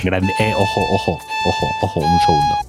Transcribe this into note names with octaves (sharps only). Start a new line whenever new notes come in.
A5
A5
G#5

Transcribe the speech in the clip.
Grande- eh, ojo, ojo, ojo, ojo, un segundo.